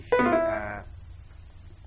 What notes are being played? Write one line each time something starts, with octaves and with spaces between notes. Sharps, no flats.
B4
B3
F4
E4